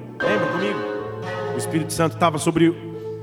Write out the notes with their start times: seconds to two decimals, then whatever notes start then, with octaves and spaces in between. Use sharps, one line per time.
0.20 A2 B3 D#4 C5 C#5 G6
0.56 G#2 F#4
1.22 F3 G#3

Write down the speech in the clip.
Lembra comigo? O Espírito Santo estava sobre.